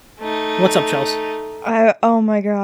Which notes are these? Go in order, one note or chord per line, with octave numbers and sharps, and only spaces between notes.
A3 D#4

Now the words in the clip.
What's up, Chels? I, oh my god.